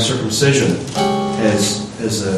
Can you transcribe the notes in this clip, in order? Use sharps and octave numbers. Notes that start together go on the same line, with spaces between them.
C#2 F#3 C#4 G4 F#5